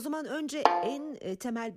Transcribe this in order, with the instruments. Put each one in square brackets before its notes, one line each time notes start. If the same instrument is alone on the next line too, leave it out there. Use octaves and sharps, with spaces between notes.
[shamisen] F3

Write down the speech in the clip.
zaman önce en e, temel